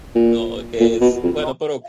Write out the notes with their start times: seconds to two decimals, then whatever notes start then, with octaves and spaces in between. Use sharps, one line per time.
0.15 A#2
0.80 A#2
1.01 B2
1.23 F2